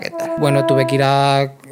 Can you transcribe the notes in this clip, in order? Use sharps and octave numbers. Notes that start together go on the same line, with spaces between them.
E4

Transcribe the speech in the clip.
que tal. Bueno, tuve que ir a